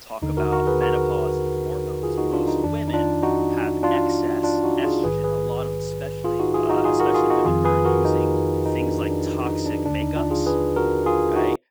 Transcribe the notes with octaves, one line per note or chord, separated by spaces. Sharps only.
D#2 D3 D#4
F#4 A#4
F#4 A#4
G#4 B4
F#4 A#4
F4 G#4
D#4 F#4
D4 F4
D#4
F2 D#3 D4
D#4
D4 F4
D#4 F#4
D4 F4
D4 F4
D#4 F#4
F4 G#4
A#1 G#2 D#3 G#4 B4
G#4 B4
F4 G#4
D#4 F#4
F4 G#4
D#4 F#4
F4 G#4
F#4 A#4
F4 G#4
D#4 F#4
F2 D#3 F4 G#4
G#4 B4
F#4 A#4
D#4
D#4
D4
D4
D#4
D#4
D4
D#2 D3 D4
D#4
D4 F4
F4 G#4
G#4 B4
F#4 A#4
F4 G#4
D#4 F#4